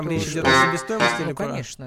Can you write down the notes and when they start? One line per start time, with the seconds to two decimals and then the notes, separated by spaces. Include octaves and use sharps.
0.45 C3
1.00 A#2